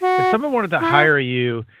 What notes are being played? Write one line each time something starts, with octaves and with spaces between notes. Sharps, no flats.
F#4
E4
F4